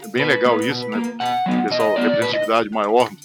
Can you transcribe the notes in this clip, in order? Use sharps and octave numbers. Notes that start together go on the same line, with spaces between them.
B2 B4
A#3
B2
A#3
B2 F#5
F#3 B3
B2 D#5
F#3 B3 D5
A#2 B4
D#5